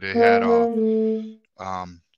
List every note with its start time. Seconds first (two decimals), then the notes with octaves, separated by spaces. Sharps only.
0.15 A#3
0.44 A#3
0.72 A3